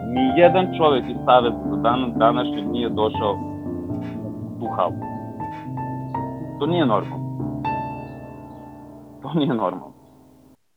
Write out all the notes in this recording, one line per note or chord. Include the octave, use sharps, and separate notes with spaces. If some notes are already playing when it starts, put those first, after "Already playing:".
Already playing: F1 F2 C3 F5
D#3 G5
F5
C3 G5
F2
D2
D3
D2
D3
D2
D3
D3
F2
G1
G1 A5
D3
F2
A#1
A2
A#1
A2 G5
A#1
A5
A2
D#3 A5
C3
A5
C2
C2 A#5
D#3
C3
D#3
C3
D2
A5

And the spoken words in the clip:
Ni jedan čovek iz Saveza do dana današnjeg nije došao u, u tu halu. To nije normalno. To nije normalno.